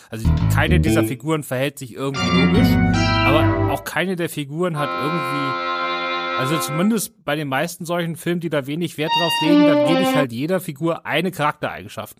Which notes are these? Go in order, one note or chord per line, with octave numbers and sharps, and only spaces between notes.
D#1
G#1
D#2
A2
F2 F#3 F5 D6 F6
G#1 A3 B3 F#5
E4 G5 E6 F6
G2
C4 F4
A#5
D4
C4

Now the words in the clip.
Also keine dieser Figuren verhält sich irgendwie logisch, aber auch keine der Figuren hat irgendwie. Also zumindest bei den meisten solchen Filmen, die da wenig Wert drauf legen, dann gebe ich halt jeder Figur eine Charaktereigenschaft.